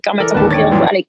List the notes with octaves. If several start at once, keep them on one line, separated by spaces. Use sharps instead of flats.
E3 A4 A#4 D5
A1 D#2 D3 G3 B4 G5 A5
C#5 A6
F#2 A#2 E3 F#3 F4